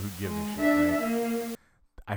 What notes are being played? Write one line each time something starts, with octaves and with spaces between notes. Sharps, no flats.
G#3
D4 E5
A#3